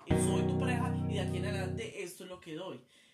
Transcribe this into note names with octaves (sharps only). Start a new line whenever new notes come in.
F#2 B2 D#3